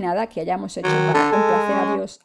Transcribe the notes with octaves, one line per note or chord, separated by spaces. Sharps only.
D#3 F#3
D3 A4
G#3
C#4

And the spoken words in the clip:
nada que hayamos hecho para complacer a Dios